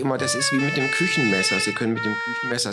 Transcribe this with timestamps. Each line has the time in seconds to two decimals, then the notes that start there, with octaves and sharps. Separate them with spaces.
0.19 D5
0.39 C#5
0.59 A4
0.79 A4
1.96 A#4